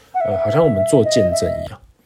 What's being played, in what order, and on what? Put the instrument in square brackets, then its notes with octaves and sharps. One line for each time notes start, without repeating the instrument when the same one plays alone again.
[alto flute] F#5
E5
D#5
E5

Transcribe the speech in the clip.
呃，好像我们做见证一样，